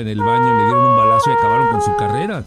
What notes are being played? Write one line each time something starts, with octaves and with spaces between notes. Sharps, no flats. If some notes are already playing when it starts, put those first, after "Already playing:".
A#4
C#5
A#4
G#4